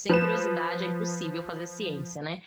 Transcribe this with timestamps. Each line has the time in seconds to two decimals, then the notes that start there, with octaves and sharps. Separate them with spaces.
0.09 F3 B4 E7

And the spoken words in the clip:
Sem curiosidade é impossível fazer ciência, né?